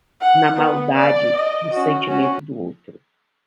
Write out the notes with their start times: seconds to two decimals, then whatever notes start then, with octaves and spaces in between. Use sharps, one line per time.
0.22 F#5
0.57 B3
0.95 D5
1.36 D#5
1.73 C#4 F#4
2.08 C#4 F#4